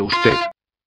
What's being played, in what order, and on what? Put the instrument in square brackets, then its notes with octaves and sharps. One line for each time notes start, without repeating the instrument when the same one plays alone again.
[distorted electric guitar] F4
F4